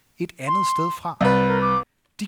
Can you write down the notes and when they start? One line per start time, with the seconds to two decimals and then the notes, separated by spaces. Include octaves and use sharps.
0.47 C6
1.21 C2 B4 D5
1.48 A#4
1.61 D6